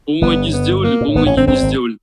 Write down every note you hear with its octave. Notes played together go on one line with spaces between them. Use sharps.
G1 G2 B3
B3
A#3
A#2
A2
G#1 G#2 B3
A1 A2 C#4
G#1 G#2 C4
G1 G2 C4
G#1